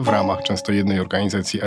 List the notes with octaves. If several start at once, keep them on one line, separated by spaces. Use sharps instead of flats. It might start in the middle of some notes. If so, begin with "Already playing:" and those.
C#4 A5